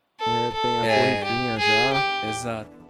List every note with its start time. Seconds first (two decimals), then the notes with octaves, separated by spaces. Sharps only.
0.20 A4
0.54 A4
0.89 G#4
1.23 G4
1.58 G#4
1.93 G4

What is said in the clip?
É, tem a É. já. Exato.